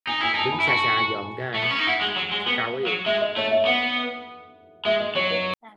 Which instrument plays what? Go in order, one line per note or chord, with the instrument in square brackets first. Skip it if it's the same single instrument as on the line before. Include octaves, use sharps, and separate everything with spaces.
[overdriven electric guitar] D#4 [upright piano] G#5
[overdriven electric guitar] E4 [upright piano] G#5
[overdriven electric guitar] D#4 [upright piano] A5
[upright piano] B5
[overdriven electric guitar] E4
[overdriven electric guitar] F#4 [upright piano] A5
[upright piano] G#5
[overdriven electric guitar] A3
B3
C#4
D#4
[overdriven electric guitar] E4 [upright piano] F#5
[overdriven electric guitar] G#3
F#3
G#3
B3
F#3
[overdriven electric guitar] G#3 [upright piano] E5
[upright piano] D#5
[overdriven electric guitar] A3 [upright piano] C#5
[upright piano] E5
[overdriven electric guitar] B3 [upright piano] F#5
[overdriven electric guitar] G#3 [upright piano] E5
[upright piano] D#5
[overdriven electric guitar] F#3 [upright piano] C#5
[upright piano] B4